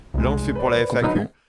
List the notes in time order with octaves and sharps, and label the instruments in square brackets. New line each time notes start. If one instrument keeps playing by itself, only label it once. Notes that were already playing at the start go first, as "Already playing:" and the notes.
[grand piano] F1 G#3 [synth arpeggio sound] C2
[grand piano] B4 C5 D5
[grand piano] D3 [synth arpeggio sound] F#3 D#4 B4